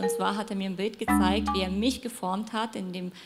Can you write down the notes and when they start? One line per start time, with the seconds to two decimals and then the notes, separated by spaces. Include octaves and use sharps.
0.02 A#4 G#5
1.08 D2 G#3 D4 B5 E6 A6
1.47 G#5 D6